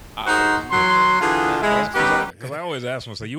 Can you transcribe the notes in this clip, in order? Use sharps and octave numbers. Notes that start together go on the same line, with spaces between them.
D#4 F#4 G#4 A#4 C5
F#3 C6
D3 E3 F4 G#4
G#3 E4
G3 B3 C#4 D#4 G4